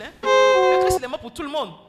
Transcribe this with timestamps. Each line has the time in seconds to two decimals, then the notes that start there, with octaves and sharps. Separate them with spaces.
0.25 G#4 C5
0.54 F#4